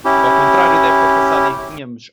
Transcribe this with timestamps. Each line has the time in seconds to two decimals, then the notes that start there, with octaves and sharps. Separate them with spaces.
0.05 C#4 E4 G4